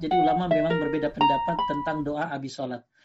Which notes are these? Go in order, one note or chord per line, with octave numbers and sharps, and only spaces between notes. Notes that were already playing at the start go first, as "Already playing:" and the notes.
F#5
E5
A#4
A#5
B5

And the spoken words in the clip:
Jadi ulama memang berbeda pendapat tentang doa habis sholat.